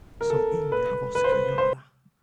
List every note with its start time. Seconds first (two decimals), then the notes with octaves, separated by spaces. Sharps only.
0.21 A#4
0.30 A4
0.72 B4
1.15 B4
1.24 C5
1.32 B4
1.58 C5